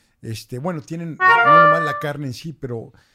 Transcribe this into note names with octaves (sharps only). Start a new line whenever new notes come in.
F#4
A#4
F5
D5